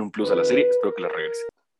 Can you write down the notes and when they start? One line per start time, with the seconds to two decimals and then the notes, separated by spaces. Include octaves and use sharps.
0.22 F2 D#3 B4
0.80 A#4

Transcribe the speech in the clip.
un plus a la serie. Espero que la regrese.